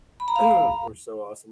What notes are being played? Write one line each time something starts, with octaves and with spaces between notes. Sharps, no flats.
B5
A#5
F5